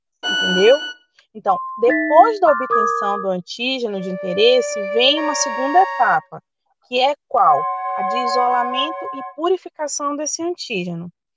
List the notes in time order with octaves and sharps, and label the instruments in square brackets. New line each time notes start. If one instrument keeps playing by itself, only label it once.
[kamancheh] F#6
[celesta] C6
D#4 E5 A6 B6
C6 D6 F6 F#6 A6
A#4 D6 D#6 G#6
[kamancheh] D5
[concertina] C#5 A#5
[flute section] C#5 F#5 C6